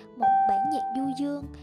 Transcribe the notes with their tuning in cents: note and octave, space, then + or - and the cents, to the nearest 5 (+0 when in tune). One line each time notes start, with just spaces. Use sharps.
G5 -10